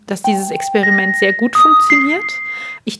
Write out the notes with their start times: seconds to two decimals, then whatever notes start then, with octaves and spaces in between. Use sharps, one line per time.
0.24 G5
0.83 A#6
1.55 D#6
1.90 C7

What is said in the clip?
dass dieses Experiment sehr gut funktioniert. Ich